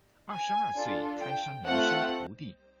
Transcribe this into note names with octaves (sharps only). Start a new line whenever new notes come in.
G#5
D4 F4 A4
G5
A3 C4 F4 A4 F#5